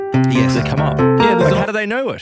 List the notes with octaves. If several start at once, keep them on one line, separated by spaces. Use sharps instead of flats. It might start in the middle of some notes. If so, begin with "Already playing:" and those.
Already playing: G4
C3
C3
D2
D2
C3 A4
A#3 A#4
D2 C5